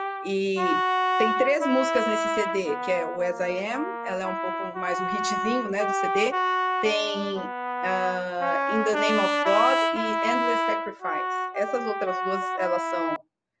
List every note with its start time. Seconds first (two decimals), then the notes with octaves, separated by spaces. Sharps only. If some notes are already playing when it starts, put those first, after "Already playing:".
Already playing: G4
0.58 F#4
1.62 E4
2.66 B3
3.19 A#3
3.71 A#3
4.24 E4
4.76 F#4
5.80 G4
6.33 F#4
6.84 D4
7.37 B3
8.41 C#4
8.94 D4
9.45 E4
9.97 E4
11.02 F#4
11.55 G4
12.06 F#4
12.58 E4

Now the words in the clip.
e tem três músicas nesse CD, que é o As I Am, ela é um pouco mais o hitzinho, né, do CD. Tem uh, In the Name of God e Endless Sacrifice. Essas outras duas, elas são